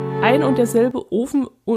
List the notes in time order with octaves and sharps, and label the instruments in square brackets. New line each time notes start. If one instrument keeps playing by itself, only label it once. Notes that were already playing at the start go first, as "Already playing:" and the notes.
Already playing: [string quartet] C#3 F#3 A3
A4